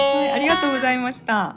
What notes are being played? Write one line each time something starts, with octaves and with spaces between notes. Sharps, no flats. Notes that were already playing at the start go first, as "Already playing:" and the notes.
Already playing: C#4
F#4